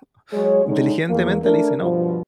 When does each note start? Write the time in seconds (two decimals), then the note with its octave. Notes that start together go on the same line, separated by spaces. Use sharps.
0.33 F#3 G#3 G#4 C#5
0.66 D3 G#3 C#4 D#4
1.09 E2 A#3
1.43 A3 D4 A#4
1.81 G2 B2 F3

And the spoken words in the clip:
Inteligentemente le dice, no.